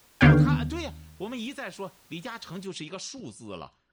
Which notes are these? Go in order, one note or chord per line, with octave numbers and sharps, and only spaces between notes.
D#2 D3 B3 C#5 F5 G5